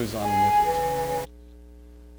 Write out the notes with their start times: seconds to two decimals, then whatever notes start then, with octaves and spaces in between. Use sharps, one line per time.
0.23 G#4
0.67 C#3 E3